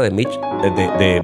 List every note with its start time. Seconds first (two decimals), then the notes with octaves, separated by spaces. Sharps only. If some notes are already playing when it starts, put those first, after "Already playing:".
0.25 G#1 C#5
0.43 G#5
0.51 G#2 F#3
0.59 A5
0.77 G#1 G#5
0.88 D#5
0.94 C#5
1.04 F#3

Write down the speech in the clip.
de Mitch, eh, de,